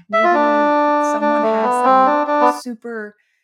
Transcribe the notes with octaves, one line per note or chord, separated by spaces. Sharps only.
E5
F4
D4
D4
A3
B3
C4
D4
D4
B3